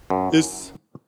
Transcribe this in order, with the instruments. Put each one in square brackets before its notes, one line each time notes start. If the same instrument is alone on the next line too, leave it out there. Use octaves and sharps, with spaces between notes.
[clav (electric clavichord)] F#2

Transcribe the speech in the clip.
ist